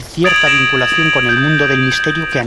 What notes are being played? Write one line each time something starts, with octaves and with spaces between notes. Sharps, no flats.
D#6 G#6 A6 D7 F7 F#7
A#6 D7 E7 F7
G6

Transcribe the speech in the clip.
cierta vinculación con el mundo del misterio que a